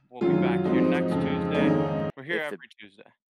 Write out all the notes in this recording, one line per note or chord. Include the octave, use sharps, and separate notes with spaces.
F#2 D#3 F#3 F4
G#2 F3 C4 D#4
F2 C#3 G#3
G#2 D#3 A#3 C#4 D#4